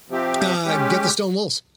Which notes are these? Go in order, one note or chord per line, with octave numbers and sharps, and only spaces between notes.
C3 F3 C4 G4
G#3 C#4 G4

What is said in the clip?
uh, get the Stone Wolves.